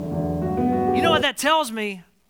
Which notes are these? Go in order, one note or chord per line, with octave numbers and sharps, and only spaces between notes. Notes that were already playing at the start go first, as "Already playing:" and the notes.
Already playing: E2 D3 F#3
E2 D3 F#3
G2 F#3 F#4
B3
G2 F#3 F#4
G4
A#2 F#3 B4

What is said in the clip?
You know what that tells me?